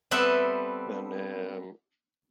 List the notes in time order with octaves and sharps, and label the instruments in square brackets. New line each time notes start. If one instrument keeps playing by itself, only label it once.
[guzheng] G3 B3 C4 A4 B4 E5